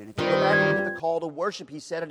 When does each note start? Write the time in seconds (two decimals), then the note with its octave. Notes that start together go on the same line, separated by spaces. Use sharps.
0.19 G2 A#2 D#3 G3 C4 F4 B4
0.53 G#6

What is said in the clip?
And if you go back and look at the call to worship, he said it